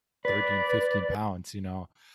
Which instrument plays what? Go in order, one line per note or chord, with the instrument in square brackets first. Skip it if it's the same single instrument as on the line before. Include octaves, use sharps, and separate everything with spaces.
[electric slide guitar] B4 [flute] D5